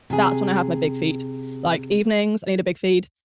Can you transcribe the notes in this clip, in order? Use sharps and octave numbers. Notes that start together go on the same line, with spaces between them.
C3 G#4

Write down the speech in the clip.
that's when I have my big feed. Like evenings, I need a big feed.